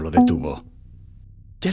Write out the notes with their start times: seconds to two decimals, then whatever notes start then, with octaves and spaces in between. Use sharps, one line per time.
0.17 B3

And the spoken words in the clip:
lo detuvo. Ya